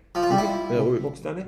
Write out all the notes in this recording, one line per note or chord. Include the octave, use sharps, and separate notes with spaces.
F3
F4
G3
E4